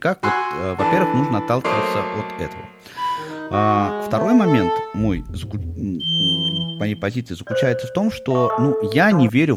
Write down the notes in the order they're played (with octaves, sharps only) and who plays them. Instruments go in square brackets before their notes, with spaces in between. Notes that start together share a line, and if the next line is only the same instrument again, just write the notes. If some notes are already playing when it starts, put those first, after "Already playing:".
[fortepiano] F#4 G#5 C6 E6 F#6
E3 D4 A4
F#3 A3 A#3 D#4 C5 D5
[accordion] B5
D#3
D#4
F#4
G#3
A3
A4
[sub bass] A1
F1
D#2
G#2
E2
[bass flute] E3 [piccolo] G7
[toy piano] C5 D5
E5 C#6
[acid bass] A4 [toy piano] D#5
[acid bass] F3